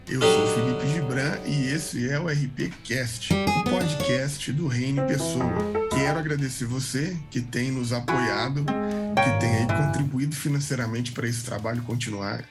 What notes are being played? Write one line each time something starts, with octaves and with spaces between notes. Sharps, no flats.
F#3 G3 D4 D#4 G4 A4
G3
G#4
B3
D4
C#5
C4
E3
F2
G#3
A4
C#2
G5
E4 F#4 G#5
G#3 C4
G#1 G2 A#2 A#3 C#5 G5
E3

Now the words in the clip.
Eu sou Felipe Gibran e esse é o RP Cast, o podcast do Reine Pessoa. Quero agradecer você que tem nos apoiado, que tem aí contribuído financeiramente para esse trabalho continuar.